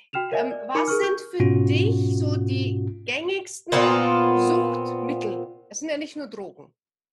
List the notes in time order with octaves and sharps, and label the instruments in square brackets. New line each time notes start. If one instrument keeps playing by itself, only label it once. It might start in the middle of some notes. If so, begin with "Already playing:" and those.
[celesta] F#4 G5 F6 E7 F7
A#4 C#5 D#5 E5 G#5
D5
D#4 A#4 G#5 B5 D6 C#7
G#4 A#4 C#6 F6
C#6 G6
[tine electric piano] G#2 B2 C#4 F4 F#4
[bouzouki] A#2 B3 C4 F4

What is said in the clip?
Ähm, was sind für dich so die gängigsten Suchtmittel? Es sind ja nicht nur Drogen.